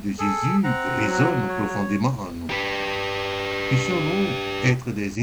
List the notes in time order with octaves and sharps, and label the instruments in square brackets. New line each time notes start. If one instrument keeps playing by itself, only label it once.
[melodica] G#4 A4
C4 F#5 A#5
[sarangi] F#3
[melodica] C#5
[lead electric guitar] G4 B4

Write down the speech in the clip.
de Jésus résonnent profondément en nous. Puissions-nous être des